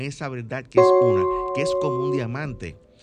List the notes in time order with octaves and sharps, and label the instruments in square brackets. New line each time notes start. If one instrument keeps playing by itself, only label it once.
[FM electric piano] F#4 C#5 C6